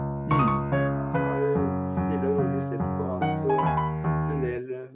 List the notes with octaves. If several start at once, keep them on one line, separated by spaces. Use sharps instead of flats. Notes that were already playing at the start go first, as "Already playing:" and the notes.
Already playing: C#2
C#2 C#6
D#6
C#6
C#3 C#5
C#3 B4
F#2
F#2
C#3
F#2
D#3 F#5
G#5
B5
D#2 G#5
B5
D#2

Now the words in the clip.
Mm. At man har stille og rolig sett på at eh, en del